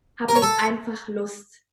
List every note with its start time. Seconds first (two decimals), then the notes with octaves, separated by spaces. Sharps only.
0.29 A#4
0.35 C#5
0.42 A4